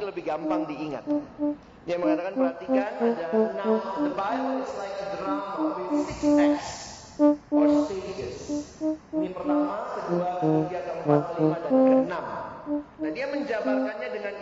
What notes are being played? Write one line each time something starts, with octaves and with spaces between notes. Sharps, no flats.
D#4
D4
D4
D#4
C4
C4
A#3
A3
A3
D4
C4
D4
D#4
D4
D4
D4
D4
D4
D#4
D#4
D4
F3
D#3
D3
D#3
C4
D4
D#4
D4
C4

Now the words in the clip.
lebih gampang diingat. Dia mengatakan perhatikan ada enam. The Bible is like a drama with six acts or stages. Ini pertama, kedua, ketiga, keempat, kelima, dan keenam. Nah dia menjabarkannya dengan